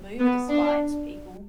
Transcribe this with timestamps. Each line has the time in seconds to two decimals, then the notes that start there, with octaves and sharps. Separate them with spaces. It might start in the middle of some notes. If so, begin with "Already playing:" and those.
0.19 B3
0.49 D4